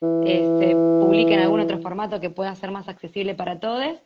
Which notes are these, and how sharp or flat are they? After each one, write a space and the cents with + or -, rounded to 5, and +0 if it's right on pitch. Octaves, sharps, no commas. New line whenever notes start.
E3 +10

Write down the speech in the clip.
eh, se publique en algún otro formato que pueda ser más accesible para todos,